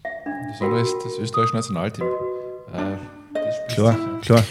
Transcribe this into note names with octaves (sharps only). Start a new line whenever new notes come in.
E5
D4
F4 F#4 A#4 G5
D#6
F#4 B4 D#5
D4
D#5
E4